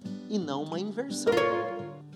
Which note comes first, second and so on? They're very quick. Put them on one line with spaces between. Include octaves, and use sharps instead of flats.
A#4 F4 C#5